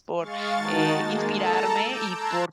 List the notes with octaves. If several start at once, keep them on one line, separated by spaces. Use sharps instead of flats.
G#3 F5 C#6 A6
D#3 D#4 F#4 A5 A6
G#3 A#3
A4 A5 A#5
D6 E6 G6 D7
A5 A#5 C6 E6 F#6 G#6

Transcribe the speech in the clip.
por eh, inspirarme y por